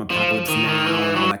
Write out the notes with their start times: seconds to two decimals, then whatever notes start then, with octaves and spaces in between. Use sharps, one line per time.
0.11 F3
0.48 D#3
0.68 D#3
0.87 E3
1.16 F#3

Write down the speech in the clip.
Apocalypse Now and all that